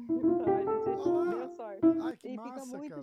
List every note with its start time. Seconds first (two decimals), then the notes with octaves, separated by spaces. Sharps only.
0.09 E4
0.23 E4
0.28 F4
0.47 G4
0.67 A4
0.86 G4
1.05 F4
1.83 E4